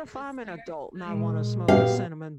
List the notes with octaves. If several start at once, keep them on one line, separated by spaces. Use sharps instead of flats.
A#2 G#3
A#2 F#3 B3 G4 F5